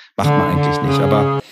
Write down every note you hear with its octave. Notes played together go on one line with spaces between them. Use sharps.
D3
D3
C#3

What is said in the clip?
Macht man eigentlich nicht. Aber